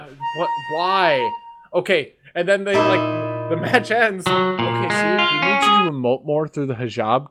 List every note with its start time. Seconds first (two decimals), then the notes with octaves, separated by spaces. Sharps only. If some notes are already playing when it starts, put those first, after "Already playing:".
0.21 A#5
2.74 A#2 D#4 E4 E5
4.27 F#3
4.59 A#2
4.90 G#3
5.19 F4
5.42 C#4
5.62 G#4